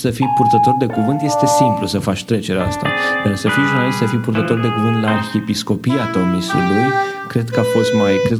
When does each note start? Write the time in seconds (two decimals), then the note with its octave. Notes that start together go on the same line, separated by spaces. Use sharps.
0.22 G#5
0.90 A4 F5
1.25 D4
2.61 D4
2.85 C4 G#4 D5
3.47 G3 G#4 B4
4.35 E3 F3
4.57 G#4
5.08 C4 D#4 C5
5.90 E4
6.49 G4
7.52 B4